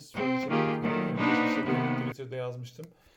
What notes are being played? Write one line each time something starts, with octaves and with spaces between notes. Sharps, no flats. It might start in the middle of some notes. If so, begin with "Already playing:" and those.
C4
D#3 A#3 F4 G4 G#4
A#2 D#3 F#3 A3
A#3 B3 D4 D#4 B4 C5
C3 D#3 A#3 B3